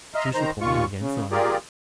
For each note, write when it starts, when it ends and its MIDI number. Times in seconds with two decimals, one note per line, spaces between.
0.15 0.29 75
0.15 0.29 76
0.15 0.29 82
0.15 0.29 84
0.15 0.29 89
0.34 0.51 51
0.34 0.51 72
0.34 0.51 82
0.61 0.85 39
0.61 0.85 46
0.61 0.85 65
0.61 0.85 85
1.00 1.25 49
1.31 1.57 65
1.31 1.57 67
1.31 1.57 68
1.31 1.57 70
1.31 1.57 74